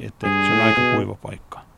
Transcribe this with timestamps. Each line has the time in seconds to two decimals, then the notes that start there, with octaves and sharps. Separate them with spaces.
0.25 G2 G#4
0.51 A2
0.77 B2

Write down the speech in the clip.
että se on aika kuiva paikka.